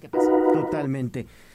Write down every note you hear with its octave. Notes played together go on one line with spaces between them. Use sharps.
D#4 F4 F#4 A#4 B4